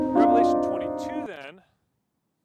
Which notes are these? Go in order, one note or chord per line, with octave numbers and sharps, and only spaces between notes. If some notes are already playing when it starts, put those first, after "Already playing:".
Already playing: C4 D#4
D4 F4